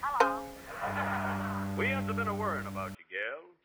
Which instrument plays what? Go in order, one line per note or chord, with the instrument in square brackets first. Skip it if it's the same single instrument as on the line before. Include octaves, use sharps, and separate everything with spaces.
[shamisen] C#3 C5 G#5
[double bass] G2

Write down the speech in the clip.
Hello. We uns have been a worrying about you, gal.